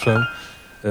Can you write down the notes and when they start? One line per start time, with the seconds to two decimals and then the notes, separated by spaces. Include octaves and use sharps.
0.02 D#7
0.09 G6
0.15 F6
0.22 F7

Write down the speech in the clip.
zo. Uh,